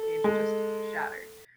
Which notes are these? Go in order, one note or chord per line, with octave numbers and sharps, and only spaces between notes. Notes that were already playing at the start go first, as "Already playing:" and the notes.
Already playing: A4
G#3